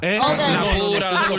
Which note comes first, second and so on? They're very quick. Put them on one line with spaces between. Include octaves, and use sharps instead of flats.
C4 D#3 A3 G3